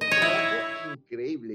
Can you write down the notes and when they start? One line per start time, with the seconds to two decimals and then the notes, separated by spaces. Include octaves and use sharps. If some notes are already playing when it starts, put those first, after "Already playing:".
0.01 D#5
0.11 C#5
0.22 E4